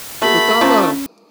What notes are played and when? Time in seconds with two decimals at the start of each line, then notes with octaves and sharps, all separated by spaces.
0.22 A3 A#3 F#4 G#4 B5
0.61 F3 A3 A#3 C#4